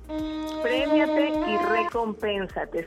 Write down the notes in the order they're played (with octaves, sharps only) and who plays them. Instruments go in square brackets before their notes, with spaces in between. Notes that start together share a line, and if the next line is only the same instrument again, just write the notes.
[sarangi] D#4
F4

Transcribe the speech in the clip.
Premiate y recompénsate.